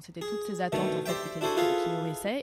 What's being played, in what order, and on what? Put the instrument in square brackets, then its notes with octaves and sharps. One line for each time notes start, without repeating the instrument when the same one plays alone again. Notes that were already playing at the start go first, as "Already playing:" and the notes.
[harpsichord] G#4
B2 D3 D#3 A3
G4 C5 D5 E5 G5
D4 E4 F#4 A4 C5 G#5
E4 F4 G#4 A4 B4 F5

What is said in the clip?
C'était toutes ces attentes en fait qui, étaient, qui, nourrissaient.